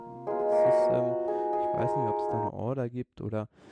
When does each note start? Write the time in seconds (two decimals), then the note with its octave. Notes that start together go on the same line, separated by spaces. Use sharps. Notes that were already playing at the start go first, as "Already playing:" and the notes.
Already playing: A#3 F4
0.27 F#3 G#3 B3 F4 G#4
0.39 G#3 G#4
0.52 A#3 A#4
0.64 F#4 F#5
0.77 F#3 B3 F4
1.27 G#3 D#4 G#4 G#5
1.53 G#4 G#5
1.78 G#3 D#4 A#4 A#5
2.29 A#3 D#4